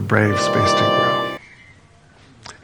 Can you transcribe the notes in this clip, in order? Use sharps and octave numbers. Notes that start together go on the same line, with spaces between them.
C2 A#2 D#3 E3 C5 D5